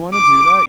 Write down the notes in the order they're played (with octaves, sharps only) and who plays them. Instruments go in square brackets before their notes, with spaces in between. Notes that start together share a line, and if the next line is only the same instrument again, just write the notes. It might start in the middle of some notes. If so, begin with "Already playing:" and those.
[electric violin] D6